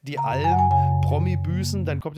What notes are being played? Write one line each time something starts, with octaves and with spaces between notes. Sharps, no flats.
C#3
A#5
F#2
G#5
F#2 F#5
G#5
C#3 G#5
F#2
F#2
F#2
A#3
F#2